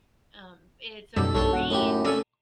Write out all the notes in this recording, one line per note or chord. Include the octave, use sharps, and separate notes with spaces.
F#2 B2 D#3 G3 A4
B1 G2 A4 C#5 C6 C#6
E1 F#4
F#2 A2 D#4 G4
F1 A3 C#4 A4 D5 G#5